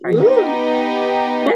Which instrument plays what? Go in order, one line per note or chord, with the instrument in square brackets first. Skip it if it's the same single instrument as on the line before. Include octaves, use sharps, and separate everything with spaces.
[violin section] B3 D#4 G4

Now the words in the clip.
very ooh. Okay.